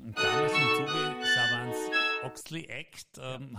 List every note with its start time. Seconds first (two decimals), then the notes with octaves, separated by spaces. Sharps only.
0.17 D#4 F#4 A4 D#6 F#6
0.52 C#6 E6
0.87 B3 F#4 A4 D#6 F#6
1.23 F#6 A6
1.58 D#4 F#4 A4
1.93 E6 G#6